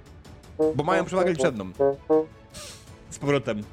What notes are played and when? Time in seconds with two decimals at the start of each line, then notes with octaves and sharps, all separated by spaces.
0.59 D#3
0.90 E3
1.19 F3
1.39 C3
1.80 C#3
2.09 D#3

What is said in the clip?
Bo mają przewagę liczebną. Z powrotem.